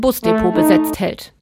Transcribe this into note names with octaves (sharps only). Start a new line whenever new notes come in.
A3
D#4